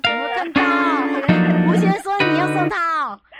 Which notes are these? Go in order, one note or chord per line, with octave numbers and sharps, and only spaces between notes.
A#4 F5
C#4 D4 F4 G#4 A4
F3 F#3 A#3 D4 D#4 A4
D3 D#4 F#4 B4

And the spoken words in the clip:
真的。有没有看到？哎、欸，胡先生说你要送他哦。